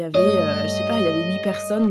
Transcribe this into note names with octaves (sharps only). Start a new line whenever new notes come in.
G2 G3 A3 C#5 D#5